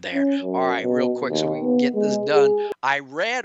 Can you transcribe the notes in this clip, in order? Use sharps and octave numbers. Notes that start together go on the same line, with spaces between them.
C#4
F#2
B2
D#2
B3
G#3
G#4